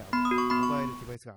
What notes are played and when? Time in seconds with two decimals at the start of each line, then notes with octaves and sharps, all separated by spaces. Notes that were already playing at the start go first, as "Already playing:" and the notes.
0.13 B3 B5
0.25 D#6
0.31 F#4
0.38 C#6
0.50 B3 B5
0.63 C#6